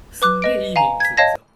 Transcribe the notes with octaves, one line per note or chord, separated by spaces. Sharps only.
B4 D6 F#6
B4 D#5 D7
F5 G#5 A#5
G#6 B6
C#5 D#5 F5 A5 G#6 A#6